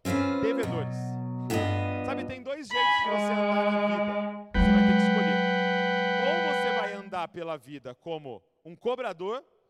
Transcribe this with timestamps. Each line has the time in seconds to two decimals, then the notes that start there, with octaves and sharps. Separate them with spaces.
0.05 C4 C#4 F4 B4 C5
0.63 B2 F#3
1.50 G2 B3 F4 G#4 D#5
2.71 G#5 B5
3.05 G#3
4.55 F#3 G#3 B4 F#5 G5